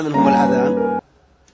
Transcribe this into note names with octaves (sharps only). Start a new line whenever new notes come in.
G2 G3 A#3 C#4 A#5
G#5
A#5
B4
A#4